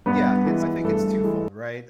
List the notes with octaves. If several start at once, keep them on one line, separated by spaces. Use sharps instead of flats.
G2 B3 B4
E3 G#3
G2 A3 A4
E3 G#3